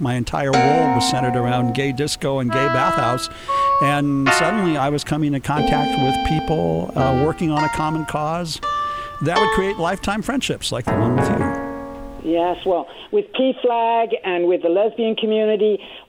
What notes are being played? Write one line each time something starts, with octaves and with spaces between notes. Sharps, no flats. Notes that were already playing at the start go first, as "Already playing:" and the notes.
A#3 C4 A#4 F#5
E4
C#5
F4 F#4 D#5 F5 A5
A3 A#3 C4 G5
E2 G4 F6
F5 A#5
D5
A4 C#6
B1 F#2 A2 A3 G#4 A#5
A#1 F2 C#3 F#4 G#5
A#3 C#4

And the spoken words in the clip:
My entire world was centered around gay disco and gay bathhouse. And suddenly I was coming in contact with people uh, working on a common cause that would create lifetime friendships like the one with you. Yes, well, with PFLAG and with the lesbian community,